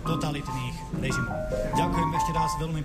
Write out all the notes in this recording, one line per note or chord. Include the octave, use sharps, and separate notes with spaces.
C#2 C3 D#3 C6 D#6
A5 C6
F2 D#3 F#3 A3
C#6 F6
D#5 F#5
C5 D#5
F#1 F#2 F3 A#3 A5 C6
A#5 C#6
A5 C6
A5 C6